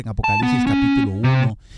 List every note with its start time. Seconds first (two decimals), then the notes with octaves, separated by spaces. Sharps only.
0.24 A5
0.43 B3
0.67 C#4
1.24 C3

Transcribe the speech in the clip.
en Apocalipsis capítulo 1,